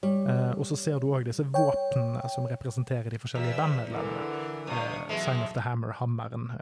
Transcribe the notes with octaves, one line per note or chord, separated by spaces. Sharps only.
G3 C#5
C#5 G5
E2 E6 B6
D3 E3 A#4
G2 D4 C#6 D#6
B2 E3 F#3 G#3 A4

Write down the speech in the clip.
Uh, og så ser du òg disse våpnene som representerer de forskjellige bandmedlemmene. Uh, Sign of the Hammer, hammeren.